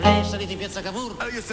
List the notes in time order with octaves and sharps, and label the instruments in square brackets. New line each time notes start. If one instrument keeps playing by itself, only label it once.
[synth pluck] F2 G#3 C7